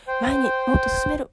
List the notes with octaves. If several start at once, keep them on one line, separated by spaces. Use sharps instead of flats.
C5 G5